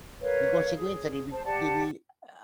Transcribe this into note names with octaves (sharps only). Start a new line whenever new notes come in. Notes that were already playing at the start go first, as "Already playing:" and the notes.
A#4 B4 C#5 F5
G#4
C5 A5
G4 D5 F#5 A5